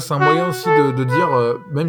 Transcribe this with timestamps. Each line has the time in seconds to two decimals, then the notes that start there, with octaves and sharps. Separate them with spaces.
0.21 F#4
0.65 A4
1.11 B4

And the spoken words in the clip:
c'est un moyen aussi de, de dire, même